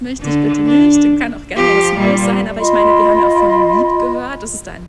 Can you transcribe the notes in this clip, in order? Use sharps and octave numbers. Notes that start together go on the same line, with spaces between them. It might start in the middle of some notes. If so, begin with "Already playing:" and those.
D3
D4
F3 G4
A#2 G3
F4 D#5 B5 C6